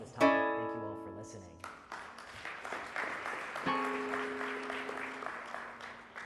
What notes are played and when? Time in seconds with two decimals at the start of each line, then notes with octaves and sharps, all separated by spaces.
0.21 C#4 E4 A4 D5 D#5
3.66 C4 G#4 A4 G#5 C#6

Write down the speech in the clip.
this topic. Thank you all for listening.